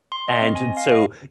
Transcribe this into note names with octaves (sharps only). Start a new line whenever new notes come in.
C6
D#5
C4
G#5
F5
D#5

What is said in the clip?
And so,